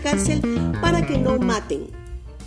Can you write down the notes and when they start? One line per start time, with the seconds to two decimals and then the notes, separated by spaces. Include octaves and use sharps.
0.13 G3
0.25 B1
0.44 A#3
0.56 E2
0.73 G#2
0.85 G#1
1.02 C#3
1.14 F#1
1.28 A3
1.41 F#3